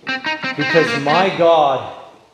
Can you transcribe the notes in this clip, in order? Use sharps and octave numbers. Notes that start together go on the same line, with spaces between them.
C4
D#4
C4
C4
D#4
C4
A#3
C4
A#3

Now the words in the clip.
Because my God